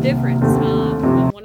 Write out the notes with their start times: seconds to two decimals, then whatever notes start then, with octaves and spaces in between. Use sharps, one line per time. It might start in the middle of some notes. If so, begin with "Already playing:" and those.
Already playing: C2 C3 D#3 A#3
0.41 D#2 D3 A3 C4
1.03 C3 F3 C4